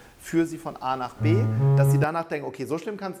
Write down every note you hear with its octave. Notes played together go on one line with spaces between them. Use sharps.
A2
C#3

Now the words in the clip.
führe sie von A nach B, dass sie danach denken, okay, so schlimm kann es